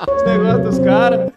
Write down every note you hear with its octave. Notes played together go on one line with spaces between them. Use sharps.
C#5
F#3
C3
C4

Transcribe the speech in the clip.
Os negócios dos caras.